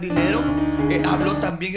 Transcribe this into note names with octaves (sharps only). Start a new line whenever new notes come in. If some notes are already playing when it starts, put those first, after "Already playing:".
D4
D2 D#4
D4
D2
D#4
D3 G#4
D#4
D3 D#4
D4